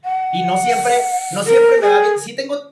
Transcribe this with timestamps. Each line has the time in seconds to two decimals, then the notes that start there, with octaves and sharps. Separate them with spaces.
0.04 F#5
1.46 A#4
1.81 G#4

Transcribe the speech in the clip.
Y no siempre, no siempre me va bien. Sí tengo,